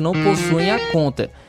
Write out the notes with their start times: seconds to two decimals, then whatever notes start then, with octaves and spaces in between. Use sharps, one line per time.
0.15 D#3
0.37 F3
0.60 G4
0.78 A#4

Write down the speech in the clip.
não possuem a conta.